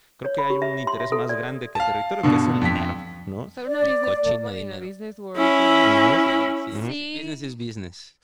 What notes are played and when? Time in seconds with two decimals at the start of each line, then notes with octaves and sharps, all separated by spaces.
0.25 C#5
0.38 B5
0.50 G4
0.62 E5
0.87 C6
1.00 E5
1.12 A4
1.29 D5
1.75 F5 A5
2.23 G2 B2 D3
2.61 F2 B6
3.67 D5
5.36 C#4 E4